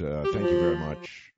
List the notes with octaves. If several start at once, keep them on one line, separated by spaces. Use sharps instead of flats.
G4
F#3
F3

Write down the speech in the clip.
Uh, thank you very much.